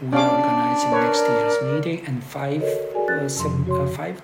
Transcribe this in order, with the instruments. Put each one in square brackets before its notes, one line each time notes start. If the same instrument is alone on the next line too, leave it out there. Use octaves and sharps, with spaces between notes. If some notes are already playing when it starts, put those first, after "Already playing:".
[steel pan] C#4 F5 D6 [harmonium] D4 [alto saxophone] D5
[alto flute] A#4 [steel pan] B4 C#5
[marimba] F#4 A4 A#4 C#5 D#5
F#4 G#4 A#4 D5 G#5
C#4 F#6 A6
F2 C3 F3 C6
F#4 C#5 C6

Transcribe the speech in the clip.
We are organizing next year's meeting, and five, seven, uh, five